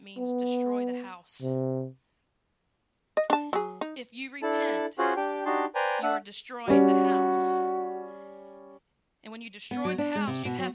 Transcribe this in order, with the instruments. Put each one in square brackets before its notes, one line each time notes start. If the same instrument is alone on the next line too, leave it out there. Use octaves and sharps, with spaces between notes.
[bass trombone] B3
C3
[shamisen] D#5
D4 A5
F#3 G#4
D#4
[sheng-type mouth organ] D4 E4 A4 A5
C#4 F4 F#4 G#4 C5 F#5
D4 G4 G5
D4 D#4 F#4 G4 A5 C6
B4 C5 D5 G5 G#5 A#5
D4 E5 F#5
[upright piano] G3 C#4 [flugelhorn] F#4
[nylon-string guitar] B3
F#3
D4
G#3
C3
B2
F#3